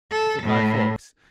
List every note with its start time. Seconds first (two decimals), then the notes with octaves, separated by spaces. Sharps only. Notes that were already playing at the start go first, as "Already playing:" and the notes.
0.11 A4
0.44 A2